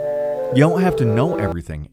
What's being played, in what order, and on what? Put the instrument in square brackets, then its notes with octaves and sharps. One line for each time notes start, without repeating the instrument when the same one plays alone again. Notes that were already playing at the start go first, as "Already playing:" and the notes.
Already playing: [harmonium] B2 D3 [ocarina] D5
[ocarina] C5
B4
A4
[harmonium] F#3
[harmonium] C3 E3 [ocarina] G4
[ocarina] A4
[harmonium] E3 G3
[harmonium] E3 G3 [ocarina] G4
[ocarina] E4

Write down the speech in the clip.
you don't have to know everything.